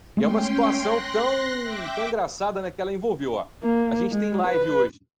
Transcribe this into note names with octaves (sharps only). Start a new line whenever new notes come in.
G#3 A3 B3 C#4 G5 C6
C6 F#6 A#6
E5 G5 D6
A#3
G#3
B4